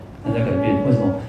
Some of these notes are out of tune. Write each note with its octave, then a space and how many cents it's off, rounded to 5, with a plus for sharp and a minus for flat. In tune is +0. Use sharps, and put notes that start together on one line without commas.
C#4 +35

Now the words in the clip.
它在改变。为什么？